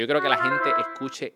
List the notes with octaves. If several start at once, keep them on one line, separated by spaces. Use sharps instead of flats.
F#4
E5
F4
C5
E4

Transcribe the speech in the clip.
yo creo que la gente escuche